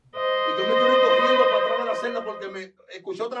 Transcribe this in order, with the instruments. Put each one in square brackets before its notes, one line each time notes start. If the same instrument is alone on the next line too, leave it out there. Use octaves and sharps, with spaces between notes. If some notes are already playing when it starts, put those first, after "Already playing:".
[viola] C5 D#5